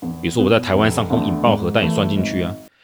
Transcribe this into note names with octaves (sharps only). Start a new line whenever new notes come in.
E2
B2 B3
F1
E2 D3 A3
G#2
E3 A3
G#1